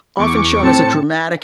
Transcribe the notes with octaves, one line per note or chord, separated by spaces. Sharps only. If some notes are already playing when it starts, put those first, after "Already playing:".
E2 C#6 D6
A2 C4 A5 C#7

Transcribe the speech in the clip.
often shown as a dramatic